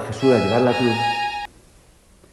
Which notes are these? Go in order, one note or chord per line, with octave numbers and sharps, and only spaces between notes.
E5 G#5
G#5 A#5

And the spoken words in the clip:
Jesús a llevar la cruz,